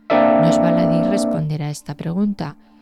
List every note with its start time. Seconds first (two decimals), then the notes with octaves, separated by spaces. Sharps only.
0.10 A#3 C4 D4 A#4 D5 E5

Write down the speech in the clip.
No es baladí responder a esta pregunta,